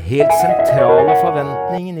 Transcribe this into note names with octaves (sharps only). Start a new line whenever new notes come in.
E5
G#5
F#5
D#5
E5
D#5
C#5
A#4
G#5
F#5